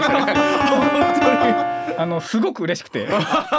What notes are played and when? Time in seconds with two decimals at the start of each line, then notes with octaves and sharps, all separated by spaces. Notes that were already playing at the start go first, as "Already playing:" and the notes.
Already playing: D4
0.08 C#4
0.35 D4
0.60 C#4
0.82 D4
1.01 F4
1.21 D4
1.41 F4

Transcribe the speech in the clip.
でしたね本当に。あのすごく嬉しくて。